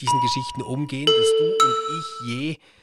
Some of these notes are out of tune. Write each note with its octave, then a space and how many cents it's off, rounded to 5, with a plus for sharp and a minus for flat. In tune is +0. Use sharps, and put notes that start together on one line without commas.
B5 -35
A4 +15
E6 +0